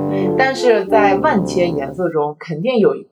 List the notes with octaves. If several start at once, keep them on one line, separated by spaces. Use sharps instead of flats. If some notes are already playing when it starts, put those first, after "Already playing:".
Already playing: G2 D3
F4 A4
F4 A4
D2 C3 D4 G4